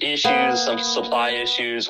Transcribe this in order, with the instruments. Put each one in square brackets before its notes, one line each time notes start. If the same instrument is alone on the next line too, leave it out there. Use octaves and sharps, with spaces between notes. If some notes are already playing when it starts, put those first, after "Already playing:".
[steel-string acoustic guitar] A#3 [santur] B3